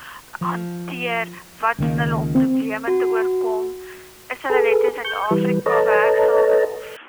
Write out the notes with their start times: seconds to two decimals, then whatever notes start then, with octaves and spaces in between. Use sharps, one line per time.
0.41 F3
1.78 C#2 D#3 A#3
2.35 C4
2.88 F#4
4.50 G#4 A4 B4
5.05 C#6 G6
5.31 E3 G3 B4
5.66 A4 B4 C#5 D#5 A5 A#5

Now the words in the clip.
hanteer, wat doen hulle om probleme te oorkom? Is hulle net in Suid-Afrika werksaam of